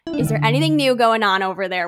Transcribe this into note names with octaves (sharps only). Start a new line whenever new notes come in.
E4
D4
D#3
D3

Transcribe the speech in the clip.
is there anything new going on over there?